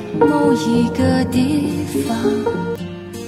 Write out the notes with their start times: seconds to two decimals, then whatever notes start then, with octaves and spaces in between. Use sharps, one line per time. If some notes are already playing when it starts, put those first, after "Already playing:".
Already playing: G#3
0.14 D#3
0.21 A#4
0.44 D#3
0.74 F1
1.04 F1
1.34 F2
1.64 F3
1.94 C#3
2.23 C#3 G#4
2.46 A#4
2.54 F3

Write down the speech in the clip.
某一个地方，